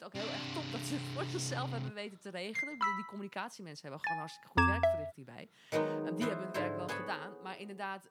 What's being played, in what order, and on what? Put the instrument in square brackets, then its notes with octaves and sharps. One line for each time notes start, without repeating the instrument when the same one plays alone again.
[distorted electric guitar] C3 D4
[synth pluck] C7
B5 E6 B6
G#5 A6
F2 A#5 D6 G#6 E7
E5
[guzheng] D#3 F#3 G#3 B3 D#4
E3 B3 C5 E5
G#2 D3 E4 C5
B3 G#4 C#5 A5 B5